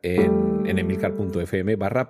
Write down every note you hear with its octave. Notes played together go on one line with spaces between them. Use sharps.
G3 A3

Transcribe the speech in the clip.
en, en emilcar.fm barra